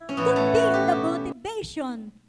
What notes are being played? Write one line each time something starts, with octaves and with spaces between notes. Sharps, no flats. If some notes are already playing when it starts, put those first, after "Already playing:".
Already playing: E4
C#4
A2 E3 B3
A3
F#4
G4
B2